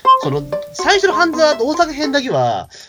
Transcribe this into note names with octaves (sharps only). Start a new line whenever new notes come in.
C5
D4
D5
F#4
E5
G#3
B3
E5
E4
A4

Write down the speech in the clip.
その、最初の半沢と大阪編だけは、